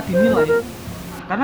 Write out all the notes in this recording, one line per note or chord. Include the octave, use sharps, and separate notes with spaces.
C5
A#4
A#4